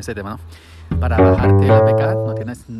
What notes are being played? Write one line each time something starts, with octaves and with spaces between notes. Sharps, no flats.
E2
F#2
F#2
G2
A2